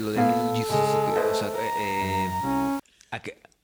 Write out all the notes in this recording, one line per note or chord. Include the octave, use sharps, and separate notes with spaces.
A#2 B3 A4 F5
A#2 C#3 G#3
A3 B4 C5 D#5
A#5
F#2
C2 C#4